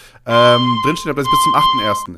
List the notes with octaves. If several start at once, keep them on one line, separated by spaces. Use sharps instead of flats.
C6
C6
C6